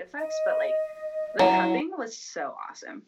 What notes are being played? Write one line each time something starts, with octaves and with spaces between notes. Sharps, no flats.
D#5
F#3 E4